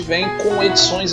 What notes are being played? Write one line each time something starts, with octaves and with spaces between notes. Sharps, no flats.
G#4 G#5
F#4 F#5
E4 E5
F#4 F#5
E4 E5